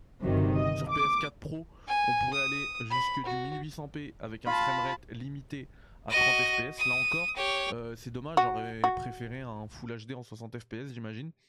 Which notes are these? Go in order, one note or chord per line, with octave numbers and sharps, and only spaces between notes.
G1 G2 C3 D#3 F#3
D#5
D6
G#5
D#6
B5
F#4
F4 A5 B5
F#4 D#5
D#6
G4 C#5
F#4
F#4